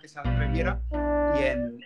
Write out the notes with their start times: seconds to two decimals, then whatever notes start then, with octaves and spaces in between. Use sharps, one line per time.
0.24 A#1 B2 F3 G3
0.94 E2 D4 D5